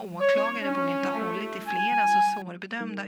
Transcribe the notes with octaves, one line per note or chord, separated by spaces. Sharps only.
C#5
C#4
A3
G#5